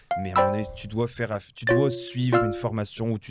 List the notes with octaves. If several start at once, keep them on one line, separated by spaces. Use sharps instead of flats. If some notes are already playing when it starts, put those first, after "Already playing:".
F5
C5 D5 G5 B5 E6
F4 C#5 A6
F4 D5 F5 E6 F6